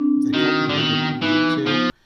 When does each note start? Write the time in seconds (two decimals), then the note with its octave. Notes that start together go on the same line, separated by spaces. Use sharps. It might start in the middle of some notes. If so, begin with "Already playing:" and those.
Already playing: C4 D4
0.33 D#3 F#4
0.69 D3
0.77 D#3 B3
1.21 E3 D#4
1.65 F3 B3